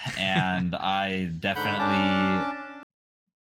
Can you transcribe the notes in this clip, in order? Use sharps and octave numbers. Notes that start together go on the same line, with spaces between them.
G#2 D3 F#5 B5 G6
C#4 D4 A5 D6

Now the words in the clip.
and i definitely